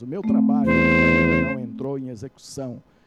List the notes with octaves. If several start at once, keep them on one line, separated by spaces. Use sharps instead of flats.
A3 C4
E2 C5